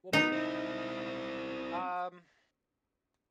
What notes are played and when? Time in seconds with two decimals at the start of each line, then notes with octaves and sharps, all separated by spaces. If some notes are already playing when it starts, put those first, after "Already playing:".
0.13 B3 D#4
0.32 C4 E4